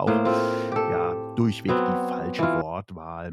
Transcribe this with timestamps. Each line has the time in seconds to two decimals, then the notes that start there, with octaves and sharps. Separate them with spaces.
0.07 A2 A#3 C5
0.25 C4 F4
0.72 G4 A4
1.68 F#3 B3 C4
2.39 E3 E4 F4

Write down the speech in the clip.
auch ja durchweg die falsche Wortwahl